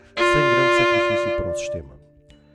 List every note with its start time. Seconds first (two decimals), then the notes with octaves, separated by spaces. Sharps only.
0.17 F4 D5